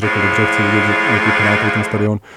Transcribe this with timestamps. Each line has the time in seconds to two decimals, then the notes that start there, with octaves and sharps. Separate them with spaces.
0.03 A2 F3 G#3